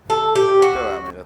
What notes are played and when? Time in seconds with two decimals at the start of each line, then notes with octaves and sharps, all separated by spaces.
0.10 A4
0.35 G4
0.62 F#4